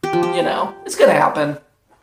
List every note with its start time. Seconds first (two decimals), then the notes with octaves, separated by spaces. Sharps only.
0.03 G4
0.13 F3
0.23 G4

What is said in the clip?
you know, it's going to happen.